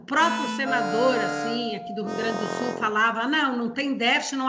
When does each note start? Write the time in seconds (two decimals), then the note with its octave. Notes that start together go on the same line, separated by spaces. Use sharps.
0.20 A3 A4 B4
0.66 D3 G#3 F5 F6
2.04 F1 D#4